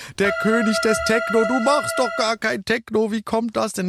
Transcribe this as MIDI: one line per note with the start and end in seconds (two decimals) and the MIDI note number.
0.24 2.27 76
0.24 2.27 89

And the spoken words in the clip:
Der König des Techno, du machst doch gar kein Techno, wie kommt das denn?